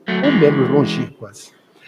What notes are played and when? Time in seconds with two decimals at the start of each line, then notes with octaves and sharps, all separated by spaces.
0.08 F#3 A3
0.23 E3 G#3